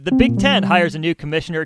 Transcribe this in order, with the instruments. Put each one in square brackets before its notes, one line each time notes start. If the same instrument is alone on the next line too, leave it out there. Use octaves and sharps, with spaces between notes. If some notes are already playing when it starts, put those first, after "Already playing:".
[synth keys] C4
A#3
A#2
G3